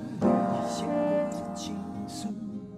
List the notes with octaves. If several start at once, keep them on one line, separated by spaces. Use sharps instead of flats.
C2 A#2 F3 C4
D4